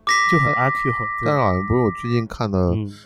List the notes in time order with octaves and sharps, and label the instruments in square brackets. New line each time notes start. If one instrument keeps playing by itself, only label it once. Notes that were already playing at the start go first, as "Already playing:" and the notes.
[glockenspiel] D6 A#6 B6